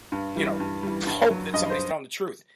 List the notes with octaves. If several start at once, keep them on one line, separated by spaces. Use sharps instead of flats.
G2
E3 G3
G2
E3 G3
G2
F#3
G2 D#5
C5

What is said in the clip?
you know, hope that somebody's telling the truth.